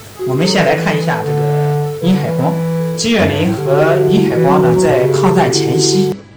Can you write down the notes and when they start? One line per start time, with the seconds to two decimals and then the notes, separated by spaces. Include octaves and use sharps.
0.19 F#4
0.32 G4
0.44 F#3 A4
0.55 E3
0.64 D3 B4
0.76 E3
1.23 D3 A4
2.01 C#3 B4
2.13 D3
2.27 E3
2.80 A4
3.19 F#2
3.31 G2
3.44 A2
3.57 D3 G4
3.67 F#4
3.76 G4
3.87 G4
3.97 F#4
4.16 E4
4.35 E3 F#4
4.48 F#3
4.55 F#4
4.62 E3
4.75 F#3 F#4
4.87 B2
4.95 G4
5.01 C#3
5.10 A4
5.14 G4
5.33 F#4
5.52 D3 E4
5.63 E4
5.72 F#4
5.82 E4
5.92 F#4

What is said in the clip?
我们先来看一下这个殷海光，金岳霖和殷海光呢，在抗战前夕，